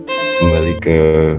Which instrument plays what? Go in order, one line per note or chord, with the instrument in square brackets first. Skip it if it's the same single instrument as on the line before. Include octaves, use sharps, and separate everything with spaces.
[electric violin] C5